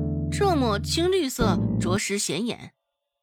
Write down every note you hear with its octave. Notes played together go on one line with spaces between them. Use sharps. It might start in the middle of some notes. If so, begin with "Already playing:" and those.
Already playing: E2 D3 A3
A#1 A2 G3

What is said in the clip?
这抹青绿色着实显眼。